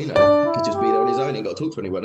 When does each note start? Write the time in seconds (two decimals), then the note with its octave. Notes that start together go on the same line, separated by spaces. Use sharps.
0.16 D4 D5
0.45 E4
0.74 G4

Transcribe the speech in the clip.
You know, could just be there on his own, and got to talk to anyone,